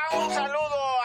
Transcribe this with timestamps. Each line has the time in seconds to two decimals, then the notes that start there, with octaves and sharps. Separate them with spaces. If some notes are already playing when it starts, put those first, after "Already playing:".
0.11 G#3 D#4 F#4 B4 D#5 G#5
0.20 A#5
0.29 F#5